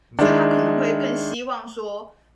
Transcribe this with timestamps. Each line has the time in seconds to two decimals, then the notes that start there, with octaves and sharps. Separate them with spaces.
0.19 D#3 G#3 D4 E4